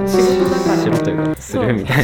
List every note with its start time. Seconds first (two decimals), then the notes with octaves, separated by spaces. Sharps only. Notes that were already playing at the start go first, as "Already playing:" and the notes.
Already playing: G3 G4
0.14 F#3 F#4
0.40 F3 F4
0.66 E3 E4
0.92 D#3 D#4
1.18 D#3 D#4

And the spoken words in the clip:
仕事だから。しろというかするみたいな。